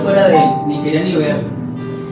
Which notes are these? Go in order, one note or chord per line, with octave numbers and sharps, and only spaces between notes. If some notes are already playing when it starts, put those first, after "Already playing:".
Already playing: B4
E5 G5 C6